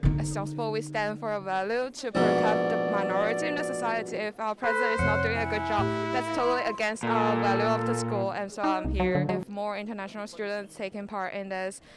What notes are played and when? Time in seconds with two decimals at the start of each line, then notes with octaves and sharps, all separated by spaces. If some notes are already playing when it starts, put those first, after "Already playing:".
0.03 D3 D#4
2.15 A#1 G#2 B2 D5
4.64 A4 B4 C5
4.99 F2 C3 C#5 F#5
5.36 E4 G#5
5.78 A2 G4
6.39 C6
7.03 A#2 A4
8.64 D#4
8.85 C2
9.00 F#3
9.15 D3
9.29 F#3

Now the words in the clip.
as Sciences we stand for a value to protect the minority in the society. If our president is not doing a good job, that's totally against our value of the school and so I'm here. If more international students taking part in this,